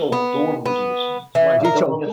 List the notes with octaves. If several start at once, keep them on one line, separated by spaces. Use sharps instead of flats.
B3
B3
E3
A#4